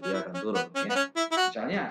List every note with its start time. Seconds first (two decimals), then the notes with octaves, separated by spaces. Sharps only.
0.03 C#4
0.13 E4
0.34 C#4
0.55 B3
0.76 C#4
0.90 B3
0.96 C#4
1.16 E4
1.31 E4
1.37 F#4